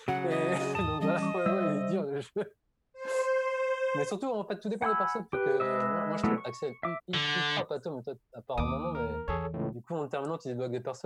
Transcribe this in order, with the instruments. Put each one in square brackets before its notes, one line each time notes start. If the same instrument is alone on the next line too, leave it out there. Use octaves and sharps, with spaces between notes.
[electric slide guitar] C#3 F#3 [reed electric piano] F#4 [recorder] F#5
[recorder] D#5
[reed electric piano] D#2 G#2 [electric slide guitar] A5 [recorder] D#6
[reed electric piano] E3 G3 C#4 [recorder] D#5
[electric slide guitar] G3 [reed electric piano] C5 E5 E6
[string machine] C5
[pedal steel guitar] F#5 G#5 B5 E6
G4 B4
G#3 B4 D#5 E5
E3 F#3 G#3 A3 B3
C#6
E5 D6
[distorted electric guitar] D3
[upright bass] D#2 [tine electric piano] D6 D#6
[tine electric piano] A#4
[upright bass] E2 [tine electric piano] G#4 A4 C#5
[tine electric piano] C#2 A2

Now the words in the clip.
Et donc voilà, ouais, ouais, il est dur le jeu. Mais surtout, en fait, tout dépend des persos, vu que moi, je trouve Axel ul- ul- ultra pâteau, mais toi, apparemment non, mais du coup, en terminant, tu débloques des persos.